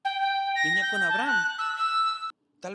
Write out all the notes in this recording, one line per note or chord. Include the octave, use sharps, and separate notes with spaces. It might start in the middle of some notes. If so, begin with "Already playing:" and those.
G5
G5
A#6
G6
A5
F#6
E6
E6